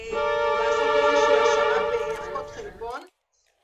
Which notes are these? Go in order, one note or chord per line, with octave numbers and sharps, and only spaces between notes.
A4 A#4 D5